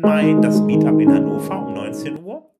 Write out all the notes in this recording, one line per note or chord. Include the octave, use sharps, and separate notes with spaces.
G#3
D#3
G#3
G#3
D#3
D#3
C#4